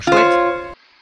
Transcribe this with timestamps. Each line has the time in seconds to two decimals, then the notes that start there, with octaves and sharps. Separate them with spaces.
0.07 F4
0.12 C5
0.17 C#5